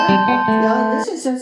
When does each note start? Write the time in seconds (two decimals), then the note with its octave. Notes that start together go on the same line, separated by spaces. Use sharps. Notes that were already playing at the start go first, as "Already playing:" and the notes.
Already playing: A5 C6 G6
0.09 G3
0.28 B3
0.48 A3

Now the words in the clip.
Ja. Ja, det syns jeg.